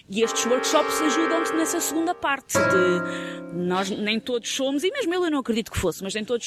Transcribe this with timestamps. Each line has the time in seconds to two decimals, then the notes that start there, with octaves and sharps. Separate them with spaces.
0.22 C4 C#4 D#4 G4 A4 A#4
2.55 F3 C#4 D#4 E4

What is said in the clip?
E estes workshops ajudam-te nessa segunda parte Sim. de nós nem todos somos, e mesmo ele eu não acredito que fosse, mas nem todos